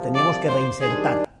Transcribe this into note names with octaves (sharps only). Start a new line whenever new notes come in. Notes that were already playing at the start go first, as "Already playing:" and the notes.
Already playing: C2 C3 F3
D5
C5
D#3 G3 D4 G#4